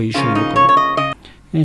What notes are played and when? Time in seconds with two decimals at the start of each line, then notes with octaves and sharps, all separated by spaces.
0.14 C#3 F3 A#3 C#4 F4
0.35 D#4
0.56 C#5
0.69 C#5
0.77 D#5
0.97 C#3 D#5